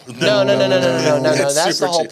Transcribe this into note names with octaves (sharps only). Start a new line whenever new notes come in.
C3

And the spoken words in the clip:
to the. No, no, no, no, no, no, no, no. It's That's the whole cheap.